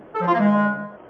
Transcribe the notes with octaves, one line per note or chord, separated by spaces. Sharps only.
A4
F3
F4
A#3
G#3